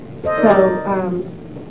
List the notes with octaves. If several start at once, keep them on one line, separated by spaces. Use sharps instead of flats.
A4 C5 D#5
D#4 A#4 D5
G3